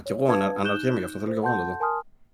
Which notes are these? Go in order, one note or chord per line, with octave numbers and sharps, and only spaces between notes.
C#5
D4 B4 F5 A5 G#6
D#4 F#6 G6 E7 G7
C5
A4 F#5 A5 C6 G6
A#4 G#5 A5 C6 D#6 F6